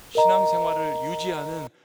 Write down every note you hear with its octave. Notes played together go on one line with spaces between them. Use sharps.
A#4 D#5 A#5